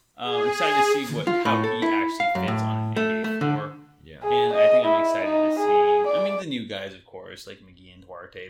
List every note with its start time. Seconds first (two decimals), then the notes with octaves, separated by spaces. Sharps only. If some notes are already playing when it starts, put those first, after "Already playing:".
0.24 G#4
1.27 F4
1.45 A2
1.64 A4
1.82 E4
2.20 F5
2.35 F#2
2.48 A2
2.96 A3
3.24 A3
3.41 D3
4.23 G#4
4.53 D#5
4.85 E4
5.24 D#4
5.58 G#4
6.06 D5